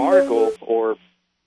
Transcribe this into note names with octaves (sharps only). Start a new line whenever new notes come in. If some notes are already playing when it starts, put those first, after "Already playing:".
Already playing: C#4
C#5
A4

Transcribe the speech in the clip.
article or